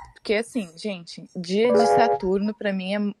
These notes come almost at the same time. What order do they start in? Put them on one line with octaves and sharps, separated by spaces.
B4 D5 G#4 F5 G#5